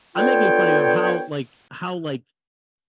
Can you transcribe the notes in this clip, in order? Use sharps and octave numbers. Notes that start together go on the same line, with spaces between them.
B3 D4 F4 A4 C#5 G5